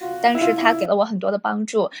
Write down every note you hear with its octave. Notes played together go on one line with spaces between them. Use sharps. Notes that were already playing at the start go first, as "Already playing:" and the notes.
Already playing: F4 F#4
E4
F4
E4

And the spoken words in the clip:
但是他给了我很多的帮助。